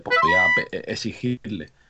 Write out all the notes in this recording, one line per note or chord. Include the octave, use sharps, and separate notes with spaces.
B4
E5
C6
B5